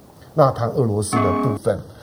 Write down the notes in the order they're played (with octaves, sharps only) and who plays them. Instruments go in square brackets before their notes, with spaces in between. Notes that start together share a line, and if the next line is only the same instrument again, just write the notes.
[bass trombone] G#3 [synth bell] B3 C#4 [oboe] C#6